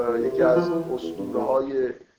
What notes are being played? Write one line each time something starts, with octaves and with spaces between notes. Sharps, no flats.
A#2
C3
E3
F3
E3
E2
G2
A2